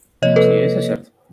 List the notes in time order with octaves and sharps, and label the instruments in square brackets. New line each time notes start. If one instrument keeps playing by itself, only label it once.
[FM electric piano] C3 F3 A#3 [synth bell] C#5 D#5
[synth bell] A4 B4